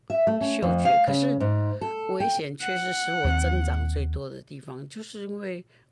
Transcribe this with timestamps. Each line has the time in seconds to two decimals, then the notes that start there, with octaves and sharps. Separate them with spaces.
0.10 E5
0.27 A3
0.41 C#4
0.62 F2
0.85 F5
1.07 C#3
1.40 G#2
1.81 A4
2.20 G5
2.62 F#5
3.24 D#2 G#3 C4